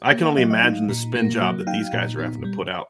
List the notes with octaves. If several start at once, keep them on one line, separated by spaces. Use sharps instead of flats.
A#3
D#5 F5
F#3 D#5 F5
D#5 F5
D#4
A#2
A#3
F#3
D#4 F5 G5
A#2
B3
G3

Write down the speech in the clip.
I can only imagine the spin job that these guys are having to put out